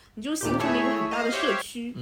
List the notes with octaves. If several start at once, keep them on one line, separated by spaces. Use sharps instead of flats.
D#2 A#2 G4
A3 E4 G#4 C#5 E5
D#5 F5 D#6
G4 C5 C#5 E5 F5 G5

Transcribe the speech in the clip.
你就形成了一个很大的社区。